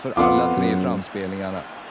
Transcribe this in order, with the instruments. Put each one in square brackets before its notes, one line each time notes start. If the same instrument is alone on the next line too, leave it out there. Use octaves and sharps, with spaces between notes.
[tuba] F2 [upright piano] B3 F4 [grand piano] F#5 C6 D6
[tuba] F#2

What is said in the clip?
för alla tre framspelningarna.